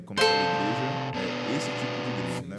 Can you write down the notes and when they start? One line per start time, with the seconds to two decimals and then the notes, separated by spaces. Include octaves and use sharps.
0.17 C3 A4 C5 D5 F5
1.14 B2 B3 D4